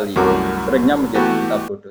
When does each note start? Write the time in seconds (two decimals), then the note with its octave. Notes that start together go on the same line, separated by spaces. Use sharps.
0.16 C2 F#2 A3 F#4 A#4 D6
1.14 E3 A3 B3 F#4 G4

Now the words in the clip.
lihat itu seringnya menjadi kita bodoh